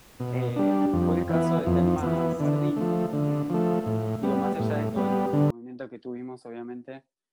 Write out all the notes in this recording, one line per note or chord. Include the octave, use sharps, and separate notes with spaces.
B2
G3 D4
F2
E3 B3
F2
E3 B3
D3
F3 A3
D3
F3 A3
A2
G3 B3
A2
G3 B3
D3